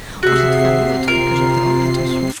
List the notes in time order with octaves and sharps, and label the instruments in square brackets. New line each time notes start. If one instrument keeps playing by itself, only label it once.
[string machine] C3 C7 [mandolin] F#4 E5 [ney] G#4
[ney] F4 [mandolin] A#4